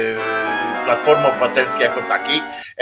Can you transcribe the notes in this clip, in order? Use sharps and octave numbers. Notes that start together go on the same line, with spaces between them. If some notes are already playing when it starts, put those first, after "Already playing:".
Already playing: G5
A3 C4 E4 G4
G3 B3 D#4 G#5
C4 D#4 F#4 F5
A3 C4 F4 E5
G#3 B3 D4 B4
A3 D4 G4 E5
A#3 C#4 F#4 F5
A#3 D4 G4 F#5